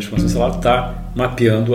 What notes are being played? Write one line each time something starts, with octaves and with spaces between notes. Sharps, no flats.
E1 E2 F3 D4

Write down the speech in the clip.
de formação estelar, tu está mapeando